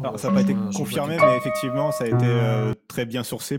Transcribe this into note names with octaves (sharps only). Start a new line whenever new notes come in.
G3
D#5 C#6 C#7
B2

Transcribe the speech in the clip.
Alors, ça n'a pas été confirmé, mais effectivement, ça a été euh, très bien sourcé